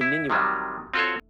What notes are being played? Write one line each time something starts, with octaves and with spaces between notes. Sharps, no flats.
E4
C3 D#3 F#3 G3
C4 F4 F#4 A4 C5 C#5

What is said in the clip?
мне, ни вам.